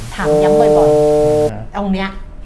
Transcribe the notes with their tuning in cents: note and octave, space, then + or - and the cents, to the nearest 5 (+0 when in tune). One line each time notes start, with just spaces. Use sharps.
D3 +35